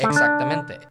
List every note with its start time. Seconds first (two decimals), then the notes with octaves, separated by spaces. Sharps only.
0.03 A3
0.10 D3
0.16 D4